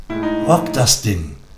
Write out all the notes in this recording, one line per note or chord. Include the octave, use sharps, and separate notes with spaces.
A2 G#3 E4
D#4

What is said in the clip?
Rock das Ding.